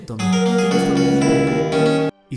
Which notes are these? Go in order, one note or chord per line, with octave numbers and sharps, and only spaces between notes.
F#3 G#4
A#4
A#3
G#4
C#2 F#4
C#2 F#4
D#2 E4
D#2
D#3 C#4
C#4